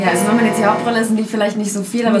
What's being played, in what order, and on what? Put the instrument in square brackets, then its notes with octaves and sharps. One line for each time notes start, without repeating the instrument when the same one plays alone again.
[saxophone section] B2 E3 F#3 A#3